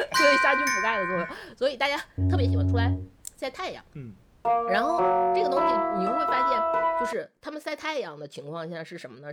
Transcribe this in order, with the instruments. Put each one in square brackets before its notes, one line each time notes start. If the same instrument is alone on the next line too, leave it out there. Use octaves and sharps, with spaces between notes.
[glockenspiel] C6 F#6 G6 A#6 B6 D7
A6 A#6 C#7
[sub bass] F#2
[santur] A#3
F#3
E4
E5
B4
B4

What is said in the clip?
对杀菌补钙的作用，所以大家特别喜欢出来晒太阳。嗯然后这个东西你会发现，就是他们晒太阳的情况下是什么呢？